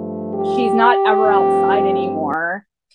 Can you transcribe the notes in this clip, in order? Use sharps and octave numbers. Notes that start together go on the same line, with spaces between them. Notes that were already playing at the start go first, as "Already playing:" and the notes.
Already playing: G2 F3 A3
G4
G2 F3 A3 C4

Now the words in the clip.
she's not ever outside anymore.